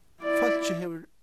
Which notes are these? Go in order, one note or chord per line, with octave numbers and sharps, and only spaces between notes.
E4 D5